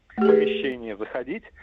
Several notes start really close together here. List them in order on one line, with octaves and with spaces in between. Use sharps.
A3 G4 G#4 B4